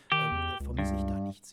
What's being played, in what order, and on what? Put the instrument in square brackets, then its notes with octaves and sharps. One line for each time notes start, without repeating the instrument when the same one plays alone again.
[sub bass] D#3 [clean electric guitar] G4
[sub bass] E2
C#2
[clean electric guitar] G2